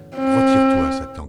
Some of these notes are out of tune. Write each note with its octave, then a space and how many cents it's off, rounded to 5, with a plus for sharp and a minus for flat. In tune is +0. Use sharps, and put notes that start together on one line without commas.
C4 +35